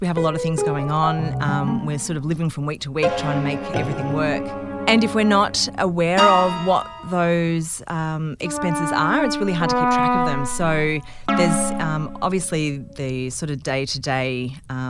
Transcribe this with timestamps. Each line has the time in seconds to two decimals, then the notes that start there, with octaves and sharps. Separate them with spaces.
0.17 B4
0.58 G#4
0.79 D5
1.03 F#5
1.19 C2
1.48 G3
1.67 A#3
3.03 G2 G#3 C#4 C5 F5
3.74 A1 F#5
6.17 E4 A#5 D#6
8.41 D4
9.61 B3
11.28 G#3 C#4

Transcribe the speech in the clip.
We have a lot of things going on. Um, we're sort of living from week to week, trying to make everything work. And if we're not aware of what those um, expenses are, it's really hard to keep track of them. So there's um, obviously the sort of day to day